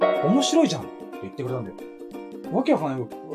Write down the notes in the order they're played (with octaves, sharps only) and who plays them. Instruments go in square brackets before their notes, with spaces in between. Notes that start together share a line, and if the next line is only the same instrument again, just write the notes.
[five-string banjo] F#4 A#4 D#5 E5 F#5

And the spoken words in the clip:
面白いじゃんって言ってくれたんだよ。わけわかんない。